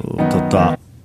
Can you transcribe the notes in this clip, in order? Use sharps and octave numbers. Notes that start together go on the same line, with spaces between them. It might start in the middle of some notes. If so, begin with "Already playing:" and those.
F#2 D#3 B3 D#4
D#3 B3 D#4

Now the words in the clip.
tota,